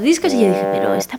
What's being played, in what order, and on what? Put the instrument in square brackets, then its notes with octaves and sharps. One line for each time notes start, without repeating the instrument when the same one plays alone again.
[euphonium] G2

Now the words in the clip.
discos, y yo dije, pero esta